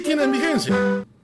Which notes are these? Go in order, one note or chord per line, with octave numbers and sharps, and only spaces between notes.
D5
G4
G3 B4